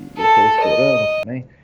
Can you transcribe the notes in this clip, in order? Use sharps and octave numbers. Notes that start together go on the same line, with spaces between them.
A4
D#5